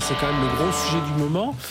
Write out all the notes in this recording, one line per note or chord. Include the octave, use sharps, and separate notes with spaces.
F#2 D3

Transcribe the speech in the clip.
C'est quand même le gros sujet du moment.